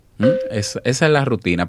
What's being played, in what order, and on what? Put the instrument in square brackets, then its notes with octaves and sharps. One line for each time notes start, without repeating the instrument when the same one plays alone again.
[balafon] C5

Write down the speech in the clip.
¿Mm? esa es la rutina.